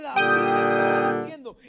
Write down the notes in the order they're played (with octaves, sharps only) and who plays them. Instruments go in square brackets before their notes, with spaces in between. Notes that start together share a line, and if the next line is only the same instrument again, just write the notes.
[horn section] A#2 D3 G3 [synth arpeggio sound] G5 D#6 G6